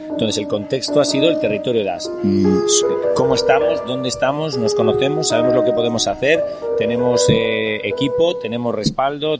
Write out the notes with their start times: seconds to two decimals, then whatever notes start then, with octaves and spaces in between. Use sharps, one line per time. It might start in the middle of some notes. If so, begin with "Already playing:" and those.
Already playing: D#4
0.10 D4
0.88 D4
1.08 D#4
2.05 F4
2.44 G#4
2.83 B4
3.03 D5
3.15 A#4
3.23 B4
3.36 A#4
3.48 A#4
3.61 D5
4.52 G#4
4.65 G#4
4.79 F#4
5.30 D#4
5.43 F#4
6.35 D5
6.62 A#4
6.73 B4
6.81 D5
6.86 B4
6.99 B4
7.13 D5
7.91 B4